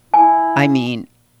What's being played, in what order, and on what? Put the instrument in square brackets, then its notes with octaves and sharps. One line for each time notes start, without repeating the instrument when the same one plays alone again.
[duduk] E4 [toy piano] G#5